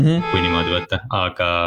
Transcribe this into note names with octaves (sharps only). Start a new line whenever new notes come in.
E3 G#4 A4